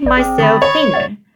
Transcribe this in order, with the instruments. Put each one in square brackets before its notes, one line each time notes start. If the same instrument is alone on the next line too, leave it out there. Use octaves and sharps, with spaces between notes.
[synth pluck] A1 D5 G6
[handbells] C4 G#4
[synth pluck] D3 D#3 [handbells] B5 D#6 A6
[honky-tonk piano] C#5
[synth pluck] D5 E5 F#5 [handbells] A6